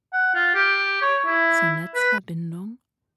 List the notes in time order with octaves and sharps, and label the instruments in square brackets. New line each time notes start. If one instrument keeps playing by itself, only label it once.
[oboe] F#5
F4
G4
C#5
E4
B4